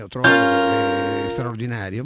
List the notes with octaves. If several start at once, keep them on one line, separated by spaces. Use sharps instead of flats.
C#4 F4 A#4 G6